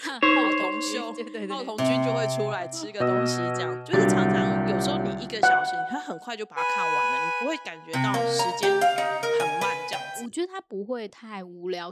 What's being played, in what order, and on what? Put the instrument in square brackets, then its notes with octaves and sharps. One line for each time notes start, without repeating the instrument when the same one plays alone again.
[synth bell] D#4 [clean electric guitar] C5 C#5
[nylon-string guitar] C3
[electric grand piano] B2 D#5 E6
C2 A#2 D3 F#3 G4 A6
[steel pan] F#5
[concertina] B4 G#5
[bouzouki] C3
A#3
A#5
G4
F5
D#4
A#4
G#5
B4
G5